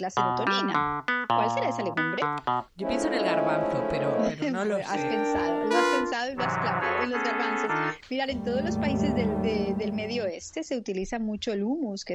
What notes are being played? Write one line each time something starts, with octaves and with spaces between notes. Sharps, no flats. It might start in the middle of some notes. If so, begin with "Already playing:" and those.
B2
G3
D3
B3
A#2
B3
D3
B2
D#3 F3 G#3 A3 C#4 E4
D4 A#4 G5
F4 B4
G#2 C3 E3 F#3
F2 F#4 G#4 A4 B4 C#5
B3 C#4 G#4 A4
D#3 D4 D#4 F4 A4
D#2 G#2 G3 A3